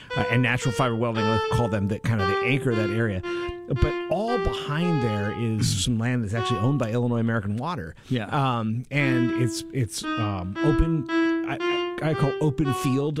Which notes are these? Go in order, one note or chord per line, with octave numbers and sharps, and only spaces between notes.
B4
A#4
A4
G4
F4
F4
F4
G4
G#4
F#4
E4
D#4
E4
E4
F4
G4
F#4